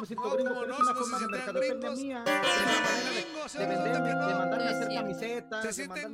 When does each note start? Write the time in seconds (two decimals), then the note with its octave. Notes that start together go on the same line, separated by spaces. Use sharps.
0.18 B5
0.31 C5
0.46 F#6
0.81 D#6
0.98 D6
1.13 E6
1.29 E7
1.55 C5
2.26 G3 D4 G4 C#5
2.43 C4 F4 B4 D5
2.67 A3 D#4
2.84 F#3
3.57 E3 C4 F5